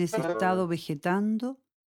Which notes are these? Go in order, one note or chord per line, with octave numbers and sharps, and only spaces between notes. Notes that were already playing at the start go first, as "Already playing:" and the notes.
A3
C3
E3
F3
A2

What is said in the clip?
ese estado vegetando